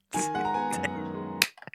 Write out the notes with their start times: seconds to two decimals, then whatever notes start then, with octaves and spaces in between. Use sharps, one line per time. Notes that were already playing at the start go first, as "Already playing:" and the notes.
0.14 D#3 G#5
0.34 G#3 F#5
0.45 A#5
0.54 B3 G#5
0.75 F#2
0.95 D#3
1.14 G#3